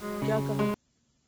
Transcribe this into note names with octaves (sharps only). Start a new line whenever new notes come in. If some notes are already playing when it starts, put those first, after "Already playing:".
Already playing: F#3 G#3
C#3
G#3